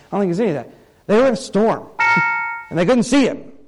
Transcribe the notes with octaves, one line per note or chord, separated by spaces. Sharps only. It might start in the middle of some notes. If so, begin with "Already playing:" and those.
A5 A#5 F6 A#6 C#7 E7